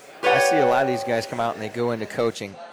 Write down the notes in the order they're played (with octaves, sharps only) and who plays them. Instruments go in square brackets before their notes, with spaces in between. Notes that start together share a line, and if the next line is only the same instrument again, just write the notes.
[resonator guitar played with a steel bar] G4 B4 C#5 D5 F#5 G5